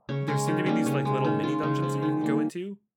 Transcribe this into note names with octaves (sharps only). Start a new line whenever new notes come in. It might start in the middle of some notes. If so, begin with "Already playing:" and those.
C#3 C#5
G#3 A#4
D#3 C#4
G3 A#3 C#4
C#3 C#4
G#3
D#3 C#4
G#3 F4
C#3 D#4
F3 G#3
D#3
G3 A#3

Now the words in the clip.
there seem to be these like little mini dungeons that you can go into.